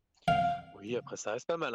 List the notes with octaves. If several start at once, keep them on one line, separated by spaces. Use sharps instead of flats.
F5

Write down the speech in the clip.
Oui, après ça reste pas mal.